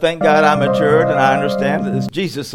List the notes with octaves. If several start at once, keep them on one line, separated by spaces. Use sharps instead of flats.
G3 D5 F5
D5 F5
C3
C5 D#5
C3 F5
D#5
D5 F5
G3
G3
C3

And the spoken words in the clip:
thank God I matured and I understand that it's Jesus